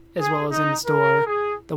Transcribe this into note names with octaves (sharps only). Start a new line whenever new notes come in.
G#4
D#4
A#4
G#4